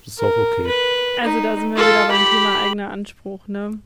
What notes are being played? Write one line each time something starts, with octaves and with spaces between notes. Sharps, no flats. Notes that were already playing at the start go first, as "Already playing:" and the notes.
A#4
B4
D#4
F4 A4
G4 B5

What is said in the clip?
Das ist auch okay. Also da sind wir wieder beim Thema eigener Anspruch, ne?